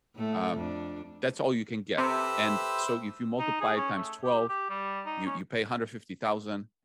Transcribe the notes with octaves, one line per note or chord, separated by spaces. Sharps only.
A2 A3
F2 D4
C3 G4 A4 B4 C5 E5
D#4
G#4
C#4
A3
G4
G4
G3
D#4
C#4